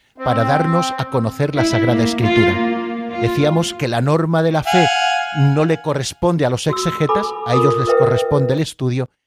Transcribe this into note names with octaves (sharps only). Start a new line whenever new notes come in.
C4
E4
A#3
F4
A#3
F4
F5 F#5 G#5
F#4 E6
A4 G#5 B5 D6
F4 A#4 D#6
A#4 B4 E5 G5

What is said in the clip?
para darnos a conocer la Sagrada Escritura. Decíamos que la norma de la fe no le corresponde a los exegetas, a ellos les corresponde el estudio,